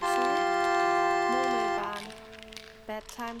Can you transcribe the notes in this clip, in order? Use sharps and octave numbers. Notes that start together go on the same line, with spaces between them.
F4 G4 A5 C6